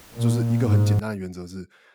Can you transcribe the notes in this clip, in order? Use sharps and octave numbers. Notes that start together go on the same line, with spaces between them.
A#2
G#2